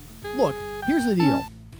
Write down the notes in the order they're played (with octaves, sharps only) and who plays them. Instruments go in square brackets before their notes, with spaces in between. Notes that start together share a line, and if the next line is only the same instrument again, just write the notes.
[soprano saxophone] G#4
G5
[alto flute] C#4 [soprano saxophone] A5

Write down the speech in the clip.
look, here's the deal